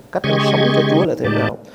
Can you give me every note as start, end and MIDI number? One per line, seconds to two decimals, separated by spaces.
0.24 1.04 49
0.24 1.04 56
0.24 1.04 67
0.24 1.04 75
0.24 1.04 85
0.24 1.04 92
1.24 1.49 45
1.24 1.49 63
1.24 1.49 67
1.24 1.49 74
1.24 1.49 81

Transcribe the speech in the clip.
Cách anh sống cho Chúa là thế nào.